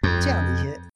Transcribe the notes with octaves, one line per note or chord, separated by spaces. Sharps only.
F2